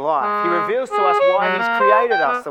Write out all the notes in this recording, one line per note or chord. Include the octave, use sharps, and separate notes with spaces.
G#3
G#4
C#5
F#3
A#3
C5
G5
B3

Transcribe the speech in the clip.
life. He reveals to us why He's created us the